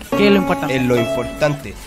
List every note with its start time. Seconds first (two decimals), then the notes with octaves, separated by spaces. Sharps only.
0.12 C#4
0.97 E5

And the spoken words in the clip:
Que es lo importante. es lo importante.